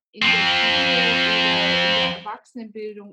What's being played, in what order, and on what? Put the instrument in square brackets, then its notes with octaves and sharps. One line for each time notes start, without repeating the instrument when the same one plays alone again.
[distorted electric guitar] F3 C4